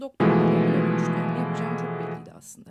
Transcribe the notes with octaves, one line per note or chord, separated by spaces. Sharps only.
B2 E3 F3 G#3 A3